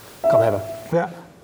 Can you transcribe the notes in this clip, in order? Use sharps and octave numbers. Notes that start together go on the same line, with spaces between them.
E5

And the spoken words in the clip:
kan hebben. Ja,